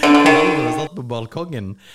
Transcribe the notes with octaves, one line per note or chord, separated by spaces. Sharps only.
D3
D3
D#3